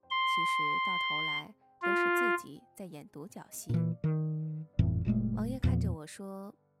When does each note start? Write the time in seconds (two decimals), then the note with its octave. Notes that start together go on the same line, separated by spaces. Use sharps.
0.11 C6
1.82 F4
3.69 A#2 E3
4.04 D#3
4.79 G1 F2 A2 E3
5.05 F#1 A#2 G#3 A3
5.64 E2 A#2 F3